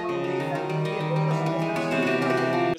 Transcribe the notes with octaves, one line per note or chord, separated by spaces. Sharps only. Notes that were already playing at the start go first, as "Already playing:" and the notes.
Already playing: F3 D#5
C#3
F#3
D#3
D#3
G3
D#3 D#5
D#3
G3
E3
E3
G#3
B3 C#5
C3 C5
E3 F#4 G4
C3 G4
F#4
C3 G4
F3